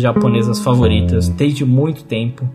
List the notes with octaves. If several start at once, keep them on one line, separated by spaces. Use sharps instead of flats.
G#3
F2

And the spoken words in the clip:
japonesas favoritas, desde muito tempo.